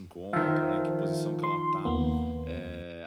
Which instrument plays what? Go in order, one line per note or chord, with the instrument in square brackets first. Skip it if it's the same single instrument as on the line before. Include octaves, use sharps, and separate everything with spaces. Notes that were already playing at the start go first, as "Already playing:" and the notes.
[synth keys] D#3 F3 [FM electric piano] E5 F5
[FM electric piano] C6
D#2 A#3 B3